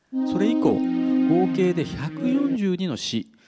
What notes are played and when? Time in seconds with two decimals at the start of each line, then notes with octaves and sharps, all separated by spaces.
0.12 C4 D#4
0.79 F3
1.48 D#3
2.15 F3 C#4
2.33 C4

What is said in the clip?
それ以降、合計で142の市、